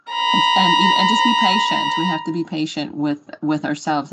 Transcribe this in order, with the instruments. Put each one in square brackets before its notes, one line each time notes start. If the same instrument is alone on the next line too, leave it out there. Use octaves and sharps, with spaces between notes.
[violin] A#5 B5